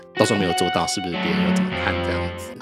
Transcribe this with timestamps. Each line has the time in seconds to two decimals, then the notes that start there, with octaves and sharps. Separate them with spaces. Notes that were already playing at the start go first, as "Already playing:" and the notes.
0.17 F#4
0.50 F#5
1.14 F#3 A3
1.72 F2 F3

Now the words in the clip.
到时候没有做到，是不是别人又怎么看这样子？